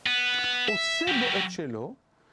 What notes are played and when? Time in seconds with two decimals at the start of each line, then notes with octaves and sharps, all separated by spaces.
0.06 B3
0.68 E5
1.08 F#3 G4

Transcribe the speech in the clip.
עושה בו את שלו,